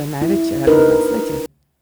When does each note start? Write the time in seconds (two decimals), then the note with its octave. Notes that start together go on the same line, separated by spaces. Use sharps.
0.22 E4
0.67 D4 D#4 A#4 B4